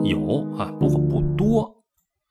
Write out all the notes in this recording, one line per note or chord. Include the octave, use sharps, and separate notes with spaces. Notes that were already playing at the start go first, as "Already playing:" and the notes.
Already playing: D#3 G#3 B3 D#4
D2 D3 F3